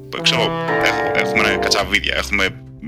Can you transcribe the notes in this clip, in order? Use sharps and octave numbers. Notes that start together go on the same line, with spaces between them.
E3
A#2 D3 A#5
G2 F4